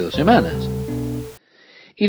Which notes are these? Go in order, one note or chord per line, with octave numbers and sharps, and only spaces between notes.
D2 C3 G3 C5
B4
D2 C3 G3 A4
C2 B2 B3 D4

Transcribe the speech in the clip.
dos semanas. Y